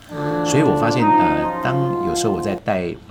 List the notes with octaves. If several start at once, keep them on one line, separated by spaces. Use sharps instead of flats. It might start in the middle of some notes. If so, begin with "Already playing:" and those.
D2 D3 F3 D4
F#2 F3 D#4
F4
G#2 F3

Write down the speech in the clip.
啊，所以我发现，呃，当有时候我在带